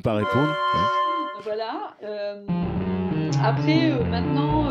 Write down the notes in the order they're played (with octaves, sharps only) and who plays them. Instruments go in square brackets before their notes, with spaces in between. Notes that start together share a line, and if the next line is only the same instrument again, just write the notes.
[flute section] F#4 D5 C6 F6
[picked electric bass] F3
D1
F#2
D#3
C#3
D3
C3
F2
D3
A#1